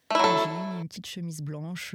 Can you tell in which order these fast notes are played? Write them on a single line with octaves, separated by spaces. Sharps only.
A3 E4 F#3 A4